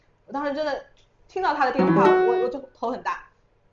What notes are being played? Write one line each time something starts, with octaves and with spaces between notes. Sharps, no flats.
F#3
E3
G3
F#4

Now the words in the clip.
我当时真的听到他的电话，我我就头很大。